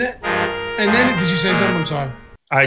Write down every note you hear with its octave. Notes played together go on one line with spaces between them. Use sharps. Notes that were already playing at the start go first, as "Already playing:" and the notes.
G2 F3 G#3 A#4
G2 F3 G#3 C5
A#4
A#2 G#3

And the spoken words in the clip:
then, and then did you say something? I'm sorry. I